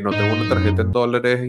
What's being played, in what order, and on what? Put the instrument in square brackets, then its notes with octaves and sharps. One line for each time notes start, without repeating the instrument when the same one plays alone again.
[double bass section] G#2 [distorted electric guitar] D#4
[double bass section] F#2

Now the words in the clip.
no tengo una tarjeta en dólares